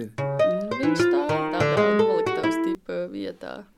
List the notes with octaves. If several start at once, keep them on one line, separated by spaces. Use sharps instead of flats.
C#3
D#5
C5
E3
F4
D#3
D3
G#3
A4
F#4
E4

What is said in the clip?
ir? Nu, Viņi stāv tādā noliktavas tipa vietā.